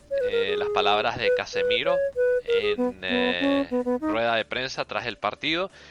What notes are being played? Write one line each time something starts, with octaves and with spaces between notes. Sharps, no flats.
C#5
B4
A#4
G#4
B4
B4
C#5
B4
A#4
G#4
B3
B3
C#4
B3
B3
D#4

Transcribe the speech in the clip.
eh, las palabras de Casemiro en rueda de prensa tras el partido